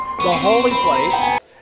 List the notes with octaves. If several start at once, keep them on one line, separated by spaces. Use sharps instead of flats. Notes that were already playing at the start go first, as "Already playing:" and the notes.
Already playing: C6
B3 C#6
C4
C6
C4 B5
B5
A#5
B3 G5
G#5